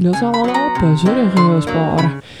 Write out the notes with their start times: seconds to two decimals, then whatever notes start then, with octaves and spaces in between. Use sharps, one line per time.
0.13 C#3 G#5
0.34 B5
0.44 F#3 B3
0.54 A#5
0.75 C3
1.05 E3 G#3 C4
1.36 D3 C6
1.67 F#3 A#3
1.98 C#3 B5